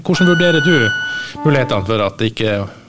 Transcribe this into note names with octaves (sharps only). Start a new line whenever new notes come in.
F#6
D4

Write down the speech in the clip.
Hvordan vurderer du mulighetene for at det ikke